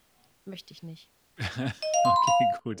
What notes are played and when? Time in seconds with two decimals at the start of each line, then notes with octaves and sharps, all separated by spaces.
1.82 D#5
1.94 F5
2.05 C6
2.16 B5
2.27 F5